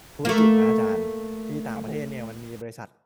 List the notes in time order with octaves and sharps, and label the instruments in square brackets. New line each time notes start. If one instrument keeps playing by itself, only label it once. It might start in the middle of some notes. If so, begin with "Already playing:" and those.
[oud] A3 A#3